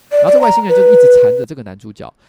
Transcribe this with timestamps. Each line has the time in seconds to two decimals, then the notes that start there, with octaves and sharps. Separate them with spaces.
0.12 D5
0.27 D5
0.41 A#5
0.69 B4